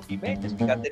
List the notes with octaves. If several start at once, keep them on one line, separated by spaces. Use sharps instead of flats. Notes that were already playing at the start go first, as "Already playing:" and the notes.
G2
G2
G#2
A#2